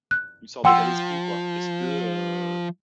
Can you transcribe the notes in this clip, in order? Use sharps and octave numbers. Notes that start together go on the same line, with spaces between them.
F#6
F3 F#5 G5 C6 E6